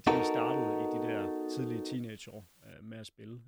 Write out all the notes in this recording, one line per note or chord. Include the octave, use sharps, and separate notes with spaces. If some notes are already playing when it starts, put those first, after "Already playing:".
B3 D#4 F#4 A4 A#4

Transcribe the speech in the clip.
de startede i de der tidlige teenageår øh, med at spille.